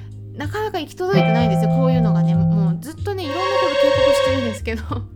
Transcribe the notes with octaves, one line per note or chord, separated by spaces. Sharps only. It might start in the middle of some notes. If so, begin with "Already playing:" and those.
E3 C5 E5 G5
C5 C#5 A#5 C#6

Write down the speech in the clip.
なかなか行き届いてないんですよ。こういうのがねもうずっとねいろんなこと警告してるんですけど。